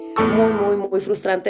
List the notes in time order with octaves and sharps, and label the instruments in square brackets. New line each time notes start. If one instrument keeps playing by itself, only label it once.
[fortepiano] E2 A2 A4 C#6 E6